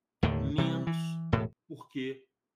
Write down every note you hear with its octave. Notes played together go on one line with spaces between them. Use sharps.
D#2 A2 D3 D#3
C3 E3 G3
E3
E1 A2